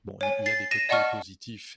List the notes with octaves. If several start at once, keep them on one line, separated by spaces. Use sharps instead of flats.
C#5 G#5
A6 C7
A#6 D#7 E7
D5 D#5 F#5 A5 C#6 F6